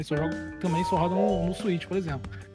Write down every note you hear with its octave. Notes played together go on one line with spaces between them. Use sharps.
D#4 D5 F#6 A6
A#4 A#5
G#4 B4 C#5 D5 E5 F#5
F#7